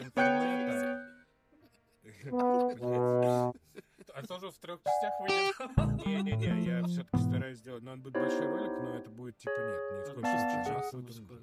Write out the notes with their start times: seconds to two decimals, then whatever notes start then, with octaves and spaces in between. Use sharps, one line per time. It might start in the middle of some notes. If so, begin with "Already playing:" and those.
0.17 B3 C#5 G5 F#6 G6 C#7
2.30 B3
2.79 B2
4.86 D5 F#5 G#5
5.29 G4
5.77 B1 A#2 D3 G#3
6.06 G3
6.32 A2
6.46 F3 A3
6.66 F3
7.14 G#2 B2 E3 B3
8.15 B3 D#4 E4 G4 C5 C#5
9.47 G#4 C#5
10.23 B3 D5 F5 A5 A6
10.66 G#4 F#5